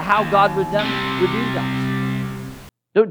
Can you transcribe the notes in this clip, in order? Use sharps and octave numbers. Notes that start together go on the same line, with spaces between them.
D#2
C3 G3